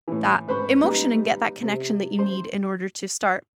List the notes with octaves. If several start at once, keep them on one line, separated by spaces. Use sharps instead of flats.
A2 E3
G#1 B4 C5 B5 C#6
D#2 G3 D#4 B4 A#5
C3
C5 C6